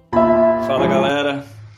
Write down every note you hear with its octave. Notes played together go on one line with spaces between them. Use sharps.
D#2 F4 E5 B5
E3 F3 G#3